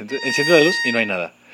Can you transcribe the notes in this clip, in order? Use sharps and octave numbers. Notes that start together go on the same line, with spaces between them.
A#5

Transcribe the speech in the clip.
Entonces, enciende la luz y no hay nada.